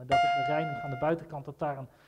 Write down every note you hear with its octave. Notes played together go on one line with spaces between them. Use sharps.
F5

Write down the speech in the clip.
En dat het de reiniging aan de buitenkant, dat, daar een,